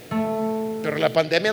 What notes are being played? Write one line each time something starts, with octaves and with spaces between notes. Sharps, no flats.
A3